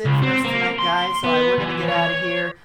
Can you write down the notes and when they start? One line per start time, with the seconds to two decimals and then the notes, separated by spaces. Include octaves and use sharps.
0.06 C#2
0.23 C4
0.45 A#3
0.79 C6
1.24 B3
1.58 E3
1.88 C#5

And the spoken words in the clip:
it for us tonight, guys. So I, we're gonna get out of here.